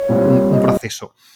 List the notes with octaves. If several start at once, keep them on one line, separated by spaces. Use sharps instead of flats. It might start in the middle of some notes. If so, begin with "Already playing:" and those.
Already playing: C#5
A#2 G3 C4 F4
D#5